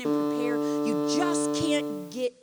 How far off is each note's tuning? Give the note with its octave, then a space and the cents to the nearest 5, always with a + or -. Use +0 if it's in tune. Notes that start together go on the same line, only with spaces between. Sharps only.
D3 +5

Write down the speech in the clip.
and prepare. You just can't get